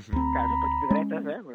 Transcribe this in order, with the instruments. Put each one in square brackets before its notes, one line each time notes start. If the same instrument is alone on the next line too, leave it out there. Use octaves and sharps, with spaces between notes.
[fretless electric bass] D2 C4 [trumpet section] A#5 B5
[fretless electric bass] G#3 C#4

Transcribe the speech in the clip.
-huh. que és el partit de dretes, eh?